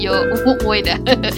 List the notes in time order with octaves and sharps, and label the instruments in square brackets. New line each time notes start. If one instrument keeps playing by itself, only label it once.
[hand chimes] B4 G6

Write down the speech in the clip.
Yo, uh, buena,